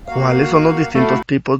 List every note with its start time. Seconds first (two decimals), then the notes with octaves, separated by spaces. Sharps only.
0.08 A#3 F#4 F5
0.95 A3 E4 F#4 F5